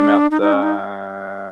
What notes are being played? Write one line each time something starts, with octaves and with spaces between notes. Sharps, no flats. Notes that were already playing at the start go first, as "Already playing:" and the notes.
Already playing: D4
D#4
D#4
C#4
D#4